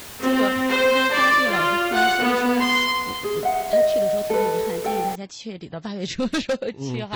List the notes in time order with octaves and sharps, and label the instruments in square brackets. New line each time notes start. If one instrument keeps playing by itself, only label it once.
[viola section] C4
C5
D5
F4
F#5
B3
C6
[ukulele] G#4
E5 F#5
D#5
A4 B4
A4 G5